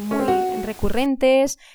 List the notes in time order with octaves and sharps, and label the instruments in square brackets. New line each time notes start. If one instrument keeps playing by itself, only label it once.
[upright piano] C#4
C4
F#4